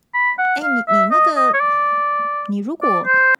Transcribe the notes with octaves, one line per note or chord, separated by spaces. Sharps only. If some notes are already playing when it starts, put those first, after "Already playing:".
B5
F#5
F5
E5
D#5
D#5
C#5
D5
D5
C5